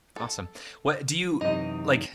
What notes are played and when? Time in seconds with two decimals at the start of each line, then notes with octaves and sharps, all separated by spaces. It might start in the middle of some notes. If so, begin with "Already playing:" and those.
0.16 A4
1.41 F#2 C3 E3 D#4 D#5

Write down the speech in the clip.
awesome. What do you like?